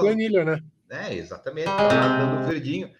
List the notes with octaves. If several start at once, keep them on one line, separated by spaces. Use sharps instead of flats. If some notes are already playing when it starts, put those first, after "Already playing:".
G3
G#3
C3
C4